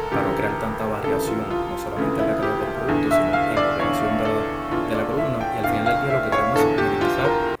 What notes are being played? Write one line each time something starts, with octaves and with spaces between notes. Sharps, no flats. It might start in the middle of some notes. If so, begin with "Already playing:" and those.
Already playing: D2 A4 A#4
D2 C#3 E3 G4
D2 C#3 E3 A4
F4
F4
D2 C#3 E3
E4
G4
E2 D3
E5
F5
D5
E2 D3 C#5
A4
E2 D3 F4
D5
E5
G5
E2 D3 F5
F5
E5
C#5
E2 D3 A4
G4
F4
A#4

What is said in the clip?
para no crear tanta variación, no solamente en la calidad del producto, sino en la operación de la, de la columna. Y al final del día lo que queremos es minimizar